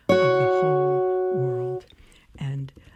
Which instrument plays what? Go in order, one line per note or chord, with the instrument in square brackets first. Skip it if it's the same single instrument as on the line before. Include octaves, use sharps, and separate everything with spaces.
[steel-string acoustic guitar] F#4 C#5